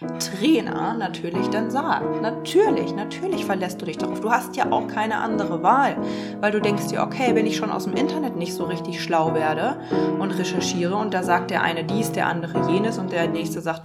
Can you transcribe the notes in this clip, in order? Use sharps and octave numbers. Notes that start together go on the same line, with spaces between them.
E3 B3 E4
E3 A#3 D#4
B2 G#3 B3 D#4
D#3 A#3 E4
E3 A#3 C#4 E4
A#2 G#3 D#4
F#3 B3 D#4
A#2 G#3 C#4
E3 B3 D#4
A#2 G#3 B3 D#4
C#3 E3 G#3 B3
D#3 F#3 A#3 D#4
F#3 A#3 E4
E3 A#3 E4
B2 A#3 E4
D#3 F#3 A#3 E4
B2 F#3 C#4
B2 F#3 A#3
C#3 E3 A#3
C#3 F#3 B3 E4
E3 G#3 D#4